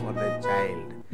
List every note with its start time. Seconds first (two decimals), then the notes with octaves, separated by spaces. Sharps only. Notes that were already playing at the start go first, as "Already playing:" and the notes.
Already playing: A#2 F3 B3 D#4 F#4
0.17 D#5
0.43 B4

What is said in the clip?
for their child.